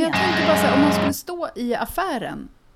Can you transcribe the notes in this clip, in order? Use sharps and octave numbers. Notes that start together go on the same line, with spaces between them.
F#2 G#3